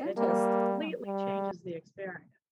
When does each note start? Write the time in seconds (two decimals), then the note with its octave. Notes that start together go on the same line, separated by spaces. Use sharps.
0.17 G3 A#3
1.05 G3